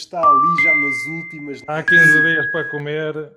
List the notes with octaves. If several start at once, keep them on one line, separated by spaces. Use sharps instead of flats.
D6
C7
G#6